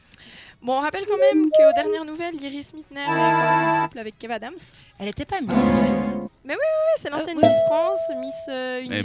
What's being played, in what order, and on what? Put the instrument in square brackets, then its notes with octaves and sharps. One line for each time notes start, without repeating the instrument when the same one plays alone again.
[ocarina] G#4
C#5
D#4
D#5
F5
G#4
[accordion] D#3 E4 A5
[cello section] D2 G#3 B3 C#4 F4 C5
[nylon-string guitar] E5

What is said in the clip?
bon, on rappelle quand même qu'aux dernières nouvelles, Iris Mitner est quand même en couple avec Kev Adams. Elle était pas Miss, elle. Ouais, c'est l'ancienne Ah, ouais. Miss France, Miss euh, Univers.